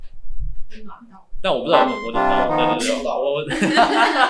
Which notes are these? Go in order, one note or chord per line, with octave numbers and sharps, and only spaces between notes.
C4 D4 G4 A4 B4 C5
C6
C3 G3 D4 F4
D#3 F3 B3 D#4